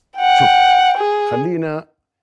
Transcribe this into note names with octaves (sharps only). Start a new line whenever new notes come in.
F#5 G5
G#4